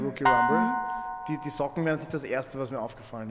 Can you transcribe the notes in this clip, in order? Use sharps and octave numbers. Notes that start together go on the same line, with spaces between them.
F#5 A#5 C6 F#6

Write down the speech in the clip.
Rookie Rumble. Die, die Socken wären nicht das Erste, was mir aufgefallen